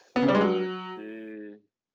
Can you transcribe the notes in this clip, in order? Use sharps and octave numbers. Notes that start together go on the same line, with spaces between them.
B3
C#3
G3
G#3
F#3